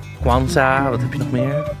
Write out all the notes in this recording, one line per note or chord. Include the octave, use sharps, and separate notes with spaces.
D2
F3
B5
C#4
B2
D3
D5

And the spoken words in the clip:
Kwanzaa, wat heb je nog meer?